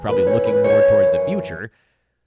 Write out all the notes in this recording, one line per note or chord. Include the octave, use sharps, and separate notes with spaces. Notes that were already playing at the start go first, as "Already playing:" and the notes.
Already playing: E2
B4
E3 C#5
B4
E3 C#5
F#2